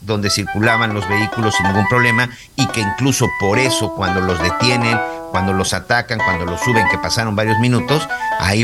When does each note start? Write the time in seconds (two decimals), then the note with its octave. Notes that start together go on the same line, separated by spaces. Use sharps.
0.26 E5
0.47 G5
0.63 A4
0.68 G4 B5
0.90 F#4
1.02 A4
1.10 G4 B5
1.21 G4
1.32 F#4
1.43 G4
1.53 G4 B5
1.63 G4 A5
1.69 F#4
1.74 G4 A5
1.85 B5
1.96 B5
2.59 G4
2.69 F#4
2.81 A5
3.23 B5
3.54 D4
3.65 E4
4.07 G4 G5
4.17 G4
4.29 F#4
4.40 E4 D5
4.49 D4 E5
4.60 D4
4.70 C#4
4.81 D3 E5
4.92 E3 F#5
5.35 F#3 G5
6.19 A3 B5
6.34 B3
6.48 A3
6.62 D3 B5
6.73 C#4 A5
6.85 B5
6.90 D4
7.47 A5
7.79 B3
7.88 C#4 D5
7.99 E5
8.09 B3 F#5
8.20 A5
8.32 A3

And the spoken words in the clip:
donde circulaban los vehículos sin ningún problema y que incluso por eso cuando los detienen, cuando los atacan, cuando los suben, que pasaron varios minutos, ahí